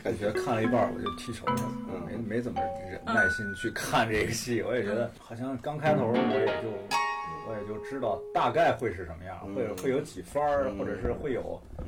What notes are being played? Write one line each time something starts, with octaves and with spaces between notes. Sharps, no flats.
F#4
B3 G#6
D6
C3 A3 B3 B4 B5
C#5 G5
F#6
A#2 D3 G3
A2
A#3 D4 F4 F#4 A4 A#4
G4 E5
A#4 D#5 G#5 A#5
G#4 A#5 C#6